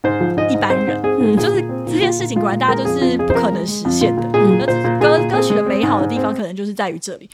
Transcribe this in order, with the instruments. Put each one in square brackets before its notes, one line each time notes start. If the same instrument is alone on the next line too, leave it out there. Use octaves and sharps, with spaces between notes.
[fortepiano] G#2 C5
F3
G#2 D#5
G#2
C4 C5
G#2
C4 G#4
G#2
A#2 G#4
A#2
C4
A#2
A#2 F4
A#2
G#3 F4
A#2
G#3 A#4
F2 G#4
F2 F4
F2 G#4
C5
F2 A#4
G#3
G#3
F2
A#2 F4
A#2
A#2 G#4
A#2
A#2 C5
A#2
A#2 G#4
A#2
C4 G#4
G#3
C4
G#2
G#2
C4